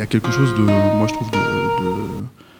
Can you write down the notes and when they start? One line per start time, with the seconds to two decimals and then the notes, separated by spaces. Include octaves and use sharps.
0.24 F3
0.68 D#4
1.33 A#4